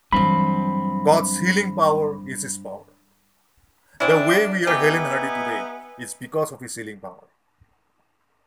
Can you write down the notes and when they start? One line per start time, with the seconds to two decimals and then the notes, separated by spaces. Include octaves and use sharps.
0.13 G2 E3 F#3 C4 B5
4.00 G#3 C4 D4 E4
4.67 B3 D#4 G4 E5 G#5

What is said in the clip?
God's healing power is His power. The way we are hale and hearty today is because of His healing power.